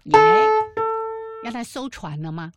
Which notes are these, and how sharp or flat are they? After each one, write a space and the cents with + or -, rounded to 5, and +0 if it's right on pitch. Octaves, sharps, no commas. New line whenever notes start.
A4 -25
A4 +20